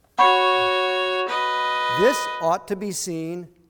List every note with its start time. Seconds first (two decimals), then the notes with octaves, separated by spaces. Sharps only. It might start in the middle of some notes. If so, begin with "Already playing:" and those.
0.19 F#4 C#5 F#5 B5 C#6
1.28 B4 D#5